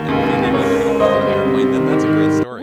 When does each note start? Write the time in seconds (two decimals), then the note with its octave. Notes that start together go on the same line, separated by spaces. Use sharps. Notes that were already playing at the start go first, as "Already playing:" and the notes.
Already playing: D#2 A#4
0.08 C#2
0.23 C#2
0.39 C3
0.54 C#2 A#4 C#5
0.69 C#2
0.84 G#3
0.99 G1 C5 D#5
1.14 G3
1.30 G3
1.45 C3
1.61 C3
1.76 D#3
1.91 G#2
2.06 D#3
2.21 G3